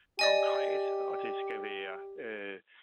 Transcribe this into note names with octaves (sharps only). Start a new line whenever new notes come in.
G4 D5 D#5 G#5